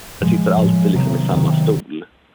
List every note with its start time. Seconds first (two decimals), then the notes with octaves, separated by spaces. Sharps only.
0.20 A2 F3 G#3
0.57 A2 F3 G#3
0.94 C3 D#3 F#3 B3
1.31 C3 D#3 F#3 B3